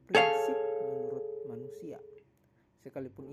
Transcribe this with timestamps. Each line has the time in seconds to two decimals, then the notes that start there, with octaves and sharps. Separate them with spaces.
0.15 G#4 A4 C#5 F5